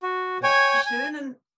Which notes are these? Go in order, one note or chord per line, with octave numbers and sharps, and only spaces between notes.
F#4
C#5 G5 G#5
G#5